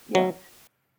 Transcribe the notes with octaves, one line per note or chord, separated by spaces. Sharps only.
F#3